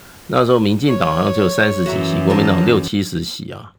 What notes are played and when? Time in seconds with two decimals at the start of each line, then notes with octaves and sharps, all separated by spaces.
0.88 C#5
1.86 F#2 E3 F#4 E5 A#5
2.30 F#3 F4 C5 A5 A#5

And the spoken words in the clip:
那时候民进党好像只有三十几席，国民党六七十席啊，